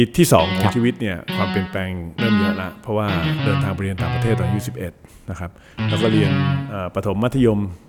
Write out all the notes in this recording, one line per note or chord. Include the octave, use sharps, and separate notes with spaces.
F#3
F#3
G#3
E3
D#3
C#3
B2
A2
E3
F#3
D#3
C#3